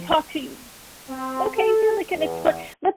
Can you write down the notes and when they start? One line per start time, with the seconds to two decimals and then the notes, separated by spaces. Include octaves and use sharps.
1.09 C4
1.57 A4
2.16 E2